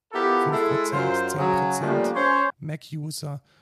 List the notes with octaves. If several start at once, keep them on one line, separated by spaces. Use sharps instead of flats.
B3 E4 F4 G4 A4 A#4
G#3 E4 A4
F#2 F#3 F4 C5
C#3 F#3
F3 G3 A3 A#3 C#4 D4
C#4 C5 C#5